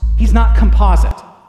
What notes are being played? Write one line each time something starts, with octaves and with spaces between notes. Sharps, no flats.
A1